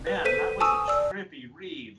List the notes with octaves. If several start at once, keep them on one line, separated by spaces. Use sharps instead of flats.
B4
A4 C5 B6 D#7
G#5 A5 C#6 D#6 E6
D5 E6